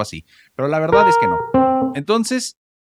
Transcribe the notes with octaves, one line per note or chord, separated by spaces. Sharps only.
A#4
C4